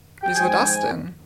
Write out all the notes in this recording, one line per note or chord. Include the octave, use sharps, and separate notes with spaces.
G5
G#2 F3 G#3 G#5
G#5